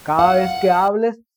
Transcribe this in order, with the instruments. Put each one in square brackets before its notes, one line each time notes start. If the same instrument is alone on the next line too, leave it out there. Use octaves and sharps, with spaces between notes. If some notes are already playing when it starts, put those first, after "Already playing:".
[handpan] F5 [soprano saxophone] F#5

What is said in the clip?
Cada vez que hables